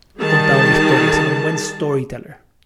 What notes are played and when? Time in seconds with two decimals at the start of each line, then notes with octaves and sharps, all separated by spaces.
0.20 D#3 G3 G#4 A5